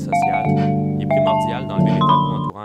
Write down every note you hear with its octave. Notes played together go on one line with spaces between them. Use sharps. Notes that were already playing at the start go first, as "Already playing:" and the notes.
Already playing: G2 D3 F3 A3 C4
F5
F#5
F5
G2 D3 F#3 A3 F5
E5
A5
F#2 D3 F3 A#3 C#4
C6
B5